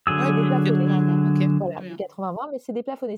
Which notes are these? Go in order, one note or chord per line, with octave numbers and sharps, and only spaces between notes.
D3 F#3 G#4 E6